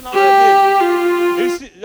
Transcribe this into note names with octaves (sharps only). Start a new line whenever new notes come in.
G4
F4